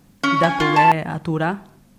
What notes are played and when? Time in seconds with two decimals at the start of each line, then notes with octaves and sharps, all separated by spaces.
0.23 C#4
0.43 G#5
0.60 F4
0.76 A5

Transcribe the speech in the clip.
de poder aturar